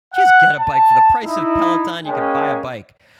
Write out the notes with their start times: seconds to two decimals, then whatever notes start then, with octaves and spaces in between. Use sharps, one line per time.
0.13 F#5
0.60 A5
1.24 D#4 E4
2.06 G#3 A#3 C#4 G5 G#5